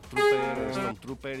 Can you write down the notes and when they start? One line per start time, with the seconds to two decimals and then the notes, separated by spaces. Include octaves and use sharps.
0.16 G#4
0.38 A#3
0.55 C3
0.74 G3